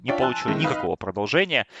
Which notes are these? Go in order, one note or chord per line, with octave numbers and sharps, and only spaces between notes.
D4 F4 C#5 D5 E5 G5
G#5 A5 C6 E6 F#6
D#3 G#3 C4 E4
D#4 B4 D#5 F5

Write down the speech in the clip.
не получила, никакого продолжения.